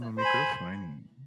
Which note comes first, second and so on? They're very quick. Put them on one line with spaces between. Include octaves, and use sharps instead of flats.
C5 B5 G#5